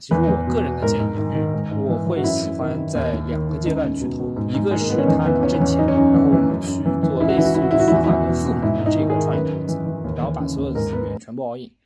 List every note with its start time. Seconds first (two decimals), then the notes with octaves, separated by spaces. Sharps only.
0.11 E2 B4
0.28 E2
0.47 B2
0.65 B2
0.82 G#2 A#4
1.00 G#2
1.17 D#3
1.35 D#3
1.53 G#2
1.71 G#2
1.89 E3
2.06 E3
2.16 F#4
2.24 F#2 E4
2.41 F#2
2.60 D#3
2.77 D#3
2.95 D#2
3.13 D#2
3.31 D#3
3.49 D#3
3.66 C#2 D#4
3.83 C#2
4.01 B2
4.19 B2
4.36 G#2
4.54 G#2
4.71 D#3 G#3
4.81 A#3
4.90 D#3 B3
4.99 C#4
5.08 E2 D#4
5.25 E3 B3
5.43 C#3 C#4
5.54 B3
5.60 E2 C#4
5.79 F#2 D#4
5.88 C#4
5.96 F#2 D#4
6.14 E3
6.32 E3
6.49 F#2
6.67 F#2
6.86 E3
7.03 E3
7.20 C#2 E4
7.29 F#4
7.37 E3 E4
7.45 F#4
7.54 C#3 E4
7.62 F#4
7.71 C#2 E4
7.80 F#4
7.88 E4
7.92 E2 F#4
8.04 E4
8.09 E2
8.26 B2
8.45 B2
8.62 G#2 E4
8.80 G#2
8.86 D#4
8.98 D#3
9.10 G#4
9.16 D#3
9.33 F#2 B4
9.51 F#2
9.69 E3
9.87 E3
10.04 D#2
10.22 E3
10.40 C#3
10.57 D#2
10.75 G#2 A#4
10.93 B4